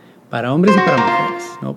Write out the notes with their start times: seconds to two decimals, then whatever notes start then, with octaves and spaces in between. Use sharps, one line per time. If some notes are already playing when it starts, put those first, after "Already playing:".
0.67 C5
0.77 F#4
0.87 C5
0.97 A#3
1.07 F4